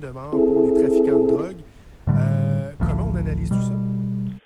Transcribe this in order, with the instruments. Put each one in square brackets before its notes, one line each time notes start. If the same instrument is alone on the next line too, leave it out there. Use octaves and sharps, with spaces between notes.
[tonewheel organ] C4 E4 G#4 A4
[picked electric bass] A2 D3 G3
A1 D2 F3
B2 G3